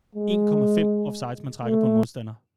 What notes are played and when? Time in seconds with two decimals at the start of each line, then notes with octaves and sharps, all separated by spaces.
0.15 G#3
1.64 A3